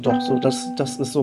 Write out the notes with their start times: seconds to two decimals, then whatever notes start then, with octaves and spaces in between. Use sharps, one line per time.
0.06 B3 G5